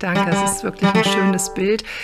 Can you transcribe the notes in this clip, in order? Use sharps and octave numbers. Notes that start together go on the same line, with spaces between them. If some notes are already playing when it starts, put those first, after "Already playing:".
G3
G3
G3
A3
G3